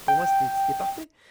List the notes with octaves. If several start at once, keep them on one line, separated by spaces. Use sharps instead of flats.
G5